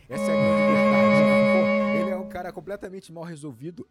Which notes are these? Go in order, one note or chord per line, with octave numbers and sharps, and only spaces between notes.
G#3 C#5